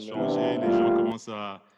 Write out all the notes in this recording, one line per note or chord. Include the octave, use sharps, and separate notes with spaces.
C3 E3 B3 D4 E4
G3 A3 A#3 F4